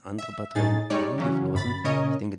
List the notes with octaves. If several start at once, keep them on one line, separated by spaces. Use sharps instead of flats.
E5
A2 D#4 G#4 A6
G3 G#3 D#4 C#5 D5
C#3 E3 F#3 C#4
G1 F#2 B5 A6
A#2 C#3 C#4 A#4 C#5 D#5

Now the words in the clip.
andere Parteien eingeflossen. Ich denke